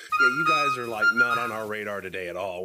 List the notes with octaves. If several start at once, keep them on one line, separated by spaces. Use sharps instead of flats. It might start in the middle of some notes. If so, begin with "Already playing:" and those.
D#6
F6
D#6
F6
F6
D#6